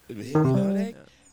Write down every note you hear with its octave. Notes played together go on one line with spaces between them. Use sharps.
D#3
C3
G3